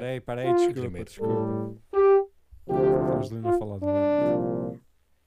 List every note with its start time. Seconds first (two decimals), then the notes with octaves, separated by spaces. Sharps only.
0.44 F4
1.19 A2 G3 A4
1.94 G4
2.69 D2 C3 F3 G4
3.44 F4
3.81 D4
4.18 C2 A#2 F3